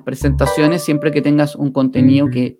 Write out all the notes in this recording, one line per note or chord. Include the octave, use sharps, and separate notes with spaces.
C#2
A#4 B4 D5 G5 B5
D5
A2 D3 C#4
B2